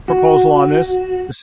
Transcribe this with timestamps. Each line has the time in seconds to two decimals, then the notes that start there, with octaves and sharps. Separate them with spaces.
0.08 F#4